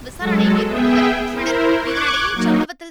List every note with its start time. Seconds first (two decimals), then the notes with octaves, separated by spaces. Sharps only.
0.19 F#3 G#3 A4
0.66 B3 G#4 E5 G5
1.30 E4 A#4 C5
1.81 C#6 D6 F#6 G#6
2.33 F#3 A#3 D#4